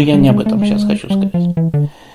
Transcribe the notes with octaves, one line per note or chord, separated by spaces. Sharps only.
G3
G#3
A3
G3
G#3
G3
F3
E3
D3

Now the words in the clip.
я не об этом сейчас хочу сказать.